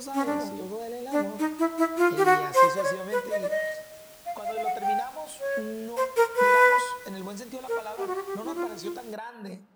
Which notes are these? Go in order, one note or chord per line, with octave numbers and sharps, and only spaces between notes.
C#4
D4
D4
D#4
E4
E4
F4
G4
F#4
C5
D5
C#5
B4
D#5
D5
D#5
F5
F5
F5
F#5
G5
C#5
C5
A#4
B4
A#4
G4
F#4
G4
G4
E4
F4
F4